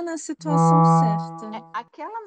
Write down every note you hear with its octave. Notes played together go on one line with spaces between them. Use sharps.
E3